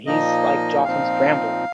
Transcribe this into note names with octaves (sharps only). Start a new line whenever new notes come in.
A#2 F3 A#3 D#4 D#5
A#2 F3 C4 D#4 F5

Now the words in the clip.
He's like Jotham's bramble.